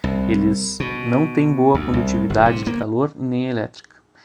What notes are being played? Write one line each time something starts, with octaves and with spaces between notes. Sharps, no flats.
C2
B2
D2
C2
G1
C3
A#3